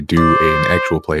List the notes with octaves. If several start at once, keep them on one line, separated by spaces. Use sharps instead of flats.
C5 D5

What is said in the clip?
do an actual play